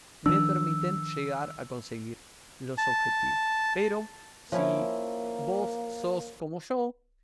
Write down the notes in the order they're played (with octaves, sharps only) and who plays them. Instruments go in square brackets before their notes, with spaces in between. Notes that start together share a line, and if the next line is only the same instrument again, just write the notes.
[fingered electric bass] D#3 F3 D4 [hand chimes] E6
[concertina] A5
[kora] F3 C#4 E4 [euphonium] A#3 [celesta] C#5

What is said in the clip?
me permiten llegar a conseguir los objetivos. Pero si vos sos como yo,